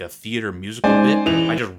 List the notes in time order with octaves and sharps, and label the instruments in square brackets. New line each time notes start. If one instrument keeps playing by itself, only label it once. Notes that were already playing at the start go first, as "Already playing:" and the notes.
[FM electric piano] G#3 C#4 D#4 [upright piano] C5 D5 G#5
[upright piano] E3 F7